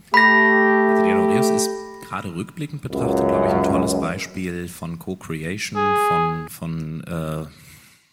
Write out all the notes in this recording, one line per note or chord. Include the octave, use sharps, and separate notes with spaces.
A3 G4 B5 A#6
C#2 F#2
G#4